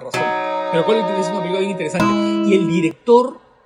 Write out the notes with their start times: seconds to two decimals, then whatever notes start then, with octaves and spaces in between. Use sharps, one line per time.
0.14 F#3 D#4
2.00 G#3 E4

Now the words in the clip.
razón. Pero Collective es una película bien interesante. Y el director